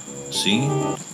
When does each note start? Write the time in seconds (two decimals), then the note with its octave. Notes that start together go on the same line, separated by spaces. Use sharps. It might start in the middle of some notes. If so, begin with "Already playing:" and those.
0.06 C#2
0.35 A4
0.51 F#2 D3 D#4 G#4
0.68 G4
0.81 C#2 D4 E4 B4 D#5